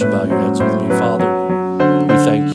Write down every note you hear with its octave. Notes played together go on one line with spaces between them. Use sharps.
A2 B4
F#3 C5
A2 C5
F#3 B4
F#3
F#3
D3 C5
D3 C5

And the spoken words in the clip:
you bow your heads with me? Father, we thank